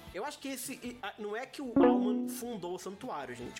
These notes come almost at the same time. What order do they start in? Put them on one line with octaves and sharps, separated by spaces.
C#4 F4 B3